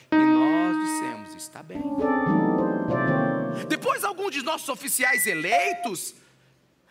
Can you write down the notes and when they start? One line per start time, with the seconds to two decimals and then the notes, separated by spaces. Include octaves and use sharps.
0.12 D#4
1.75 C#4 D4
1.98 C4 G#4 A4 D5
2.26 E3 F#3 G3 A3 B3 D#4
2.58 C5
2.88 C3 F4 C5 D5 E5
3.07 D#3 A#3 G4 C5 C#5
4.36 F7
5.02 B6
5.52 F5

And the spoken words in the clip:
E nós dissemos: está bem. Depois, alguns de nossos oficiais eleitos,